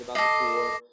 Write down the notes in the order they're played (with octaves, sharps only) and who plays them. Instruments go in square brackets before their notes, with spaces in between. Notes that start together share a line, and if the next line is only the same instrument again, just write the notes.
[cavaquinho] A4 D#5 [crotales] D6 A#6 C7